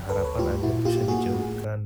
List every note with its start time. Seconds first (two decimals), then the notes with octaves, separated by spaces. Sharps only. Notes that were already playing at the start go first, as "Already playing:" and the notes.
Already playing: D3
0.09 A4 B4
0.16 D2
0.24 B4 C#5
0.39 A3 F4 G4
0.63 A#2 E4 F#4
0.85 A#3 F4 G4
1.08 A#3 F#4 G#4
1.32 A2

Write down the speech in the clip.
harapan agar bisa dijauhkan